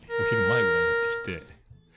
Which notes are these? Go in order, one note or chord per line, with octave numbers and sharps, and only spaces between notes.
A#4